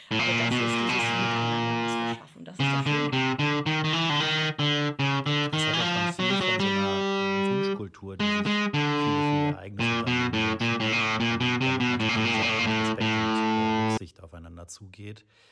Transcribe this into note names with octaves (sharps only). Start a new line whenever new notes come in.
A2
A#2
B2
A#2
B2
A#2
C#3
D3
C3
D3
D#3
D#3
E3
D3
D#3
D3
C#3
D3
D#3
E3
F3
F#3
G3
F#3
G3
G#3
G#3
D3
A#2
B2
A2
A#2
A2
A#2
A2
A#2
B2
C3
B2
A2
A#2
A2
A#2
A2
A#2
A2
A#2
A2
A2